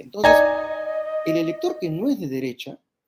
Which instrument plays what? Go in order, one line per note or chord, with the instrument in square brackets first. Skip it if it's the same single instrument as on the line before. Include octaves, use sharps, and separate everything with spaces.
[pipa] D#4 G#5 A#5 [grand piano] D5 [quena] D#5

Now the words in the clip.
Entonces, el elector que no es de derecha,